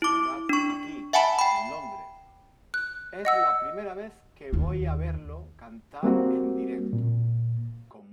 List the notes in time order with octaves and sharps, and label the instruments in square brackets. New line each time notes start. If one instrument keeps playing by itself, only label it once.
[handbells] E4 D6
D4 C#6
E5 F#5 G#5 A5 B5
G5 B5
[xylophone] F#6
D#5 F#5 E6
[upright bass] D#2 F4
[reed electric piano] G3 A#3 C4 F#4
A#2